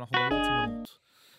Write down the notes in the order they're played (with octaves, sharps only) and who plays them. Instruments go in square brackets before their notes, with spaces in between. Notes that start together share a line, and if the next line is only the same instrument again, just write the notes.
[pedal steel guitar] F#4 B4
[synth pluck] G1 D4 D#5 [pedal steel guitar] G#4
[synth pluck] A#3